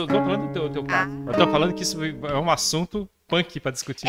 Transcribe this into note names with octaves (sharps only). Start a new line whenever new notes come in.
C#3 C#4 D4
G3 D#4 A4 D#5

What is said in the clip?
não tô falando do teu, teu caso. Ah, Eu tô falando que isso é um assunto punk pra discutir.